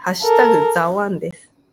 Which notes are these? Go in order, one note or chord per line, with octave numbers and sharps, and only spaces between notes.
A4 A#4